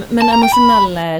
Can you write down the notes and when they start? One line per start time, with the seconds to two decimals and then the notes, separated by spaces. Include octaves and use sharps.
0.22 A5
0.33 A#5
0.43 G5
0.54 B5